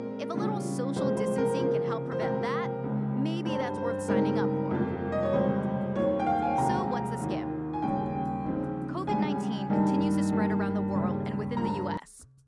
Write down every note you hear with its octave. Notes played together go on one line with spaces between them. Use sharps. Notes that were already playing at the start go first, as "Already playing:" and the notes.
Already playing: A#2 G#3 C4 A#4
C#3 G3 C#4 F4
C3 F3 G#3 C5
C5
A#4
C#3 F3 A#3 F4
C5
C#2 C3 F3 C4 A#4
C#2 C#3 G#3
G2 G3 C#4 C5
C5
C#2 C#3 G3 C4 D#4 A#4
F2 C3 G3 A#3 F4
D#5
C#5
C#2 C3 G3 C5
D#2 D#3 A#3 F4 C#5
G5
F5
G#5
C2 C3 F3 G#3 C4 A#5
D#2 D#3 A#3 F4
G#5
D#2 C#3 G3 A#3 C#4 G5
C#3 F3 C4 D#4
C#2 C#3 G3 G#5
G2 D#3 G3 A#3 D#4
G2 G3 A#3
D#2 C#3 G3
G2 F3 A#3 F4 A#5